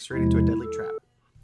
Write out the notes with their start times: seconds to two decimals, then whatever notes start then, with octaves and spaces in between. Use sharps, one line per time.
0.12 E2 C3 F3 G#3 E4
0.63 A4